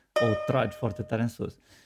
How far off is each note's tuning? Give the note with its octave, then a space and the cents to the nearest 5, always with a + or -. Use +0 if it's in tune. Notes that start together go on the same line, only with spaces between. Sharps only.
D#5 -35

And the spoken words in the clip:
o tragi foarte tare în sus.